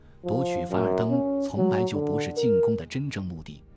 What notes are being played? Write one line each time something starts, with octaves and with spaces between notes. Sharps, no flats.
F3
F#2
C#4
F#3
D3
A#4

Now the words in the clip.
夺取凡尔登从来就不是进攻的真正目的，